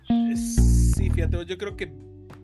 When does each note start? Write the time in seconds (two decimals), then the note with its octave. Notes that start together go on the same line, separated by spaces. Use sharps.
0.10 A#3
0.57 A#1
0.97 D#1